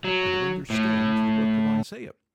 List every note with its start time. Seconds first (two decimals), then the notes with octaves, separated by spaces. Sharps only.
0.04 F#3
0.70 A2